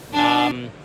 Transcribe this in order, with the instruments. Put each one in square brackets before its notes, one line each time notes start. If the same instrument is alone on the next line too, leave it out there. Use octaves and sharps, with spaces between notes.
[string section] D4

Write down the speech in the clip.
Um,